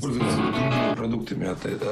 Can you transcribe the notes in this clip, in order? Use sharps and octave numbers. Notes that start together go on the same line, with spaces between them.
A2 D3 D#3 F3 G#3
F#2 A2 D#3 F3 F#3 C#4
A3 C#4
D4 G#4 D#5 E5